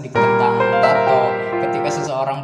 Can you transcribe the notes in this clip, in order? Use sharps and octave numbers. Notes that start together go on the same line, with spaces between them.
A#2 G3 A#3 A#4
C5
F5
E5
A#4
G4
F4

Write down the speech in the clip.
sedikit tentang tato. Ketika seseorang